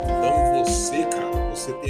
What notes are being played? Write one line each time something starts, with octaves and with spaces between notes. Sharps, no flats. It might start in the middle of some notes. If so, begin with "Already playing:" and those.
Already playing: C3 F3 A#3 D4
F4
F4
D4
A#4
C5
D3 A#3 F5
D5
C5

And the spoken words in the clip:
Então você, cara, você tem